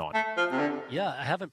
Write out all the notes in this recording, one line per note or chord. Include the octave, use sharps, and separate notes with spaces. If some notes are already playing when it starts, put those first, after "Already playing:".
A3
F3
C3
D3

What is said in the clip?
on? Yeah, I haven't